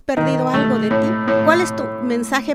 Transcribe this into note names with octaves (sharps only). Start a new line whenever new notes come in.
D#3
A3
A2
A2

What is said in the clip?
perdido algo de ti? ¿Cuál es tu mensaje